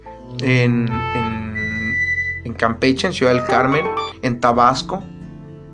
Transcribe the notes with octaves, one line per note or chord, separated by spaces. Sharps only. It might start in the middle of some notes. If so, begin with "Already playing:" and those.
B2
A4
B6
D#5
G4
C#6
A4
D6